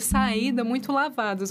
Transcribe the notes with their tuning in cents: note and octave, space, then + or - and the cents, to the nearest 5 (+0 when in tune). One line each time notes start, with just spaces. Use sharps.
G#3 -20